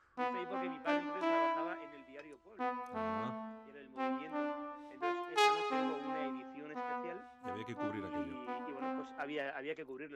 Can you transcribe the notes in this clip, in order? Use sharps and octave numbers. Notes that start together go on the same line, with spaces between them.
B3
C4
D4
E4
B3
A3
C4
D4
F4
G#4
C4
C4
B3
B3
D4
D4
B3
C4